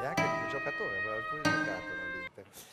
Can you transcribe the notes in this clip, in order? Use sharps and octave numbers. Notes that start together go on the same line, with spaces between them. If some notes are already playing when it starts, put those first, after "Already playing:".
Already playing: G4
E4 D#5
D#4 C5